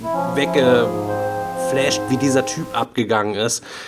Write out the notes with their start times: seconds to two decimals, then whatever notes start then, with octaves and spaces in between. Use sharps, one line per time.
0.03 E4
0.13 F3 C#4
0.37 F3
0.45 E4
0.52 C#4
0.60 G#2 E4
0.71 G4
0.76 G#4
0.84 G#2
1.08 C4 C5
1.31 F3
1.54 C4
1.78 G#2
2.01 C4
2.25 C4
2.49 C4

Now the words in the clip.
weggeflasht, wie dieser Typ abgegangen ist.